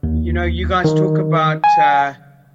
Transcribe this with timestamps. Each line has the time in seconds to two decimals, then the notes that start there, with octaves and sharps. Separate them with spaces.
0.03 D#2
0.84 D#3
1.64 G#5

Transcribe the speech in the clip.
you know, you guys talk about, uh,